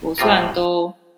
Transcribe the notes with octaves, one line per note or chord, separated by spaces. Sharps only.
A2 G3 C4 F4 A#4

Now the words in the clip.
我虽然都